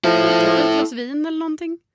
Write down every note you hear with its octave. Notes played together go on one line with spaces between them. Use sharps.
F3 E4 A4